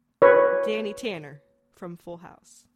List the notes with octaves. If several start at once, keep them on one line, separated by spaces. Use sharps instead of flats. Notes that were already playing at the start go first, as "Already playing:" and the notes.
B4 C#5